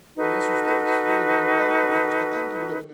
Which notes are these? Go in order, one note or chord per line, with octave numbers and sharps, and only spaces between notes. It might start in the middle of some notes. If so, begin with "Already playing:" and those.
D#4 F#4 A4 B4